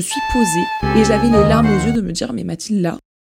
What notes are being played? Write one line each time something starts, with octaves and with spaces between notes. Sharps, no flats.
A5
C#2 C4 G4 A4 G#5
D#2 D#5
D4 F#4 C5 F#5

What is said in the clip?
suis posée et j'avais les larmes aux yeux de me dire mais Mathilde là,